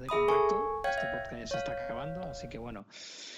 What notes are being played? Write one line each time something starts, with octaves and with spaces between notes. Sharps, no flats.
G#4 E5 B5 D#6
A4 A#4 G#5 C#6
C#5 F5 G5 G#6
E5
C#5 F5